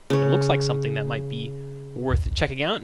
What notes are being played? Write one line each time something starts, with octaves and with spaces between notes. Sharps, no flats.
C#3 C#5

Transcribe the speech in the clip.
it looks like something that might be worth checking out.